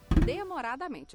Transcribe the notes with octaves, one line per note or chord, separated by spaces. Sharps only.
F4
E4
F4